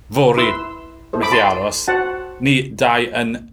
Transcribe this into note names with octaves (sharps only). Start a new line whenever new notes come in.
E4 B4 C6 E6
E4 A4 C5
B5 D6
A5 C6
F#4 C5 F#5 A5